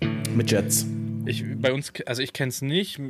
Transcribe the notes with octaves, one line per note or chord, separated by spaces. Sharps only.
A2 D3 E3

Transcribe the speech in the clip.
mit Jets. Ich, bei uns, also ich kenne es nicht.